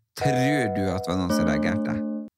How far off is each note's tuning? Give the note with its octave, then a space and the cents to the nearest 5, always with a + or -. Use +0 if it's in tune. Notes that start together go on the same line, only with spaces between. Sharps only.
B4 +0 D#5 +40 F#5 -5
A3 +5 D4 +0 C5 +45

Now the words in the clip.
Tror du at det var noen som reagerte?